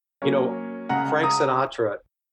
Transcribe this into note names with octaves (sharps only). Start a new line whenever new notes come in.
F#3 A#3 C#4
C#3 G#3 C#4 F#5 A#5
A#5 D#6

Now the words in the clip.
you know, Frank Sinatra